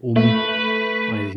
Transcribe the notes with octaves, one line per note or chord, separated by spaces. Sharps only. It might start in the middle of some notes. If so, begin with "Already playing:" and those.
A3 B4